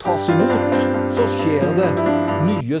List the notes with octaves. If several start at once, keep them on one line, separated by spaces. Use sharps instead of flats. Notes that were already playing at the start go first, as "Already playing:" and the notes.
G2 G4
G2 F4
C4
G2 D4
D4
G2 C4
G2
G2
G2
F3
G2
E4
F3 D4
G2